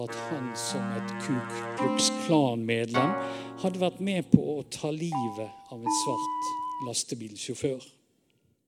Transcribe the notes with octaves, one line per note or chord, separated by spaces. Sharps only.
A#2
G3
A3 C4 D4 B5
A#2 F#3 C#4 F#5
G5 B5
D#4 A5 B5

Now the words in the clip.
at han som et Ku Klux Klan-medlem hadde vært med på å ta livet av en svart lastebilsjåfør.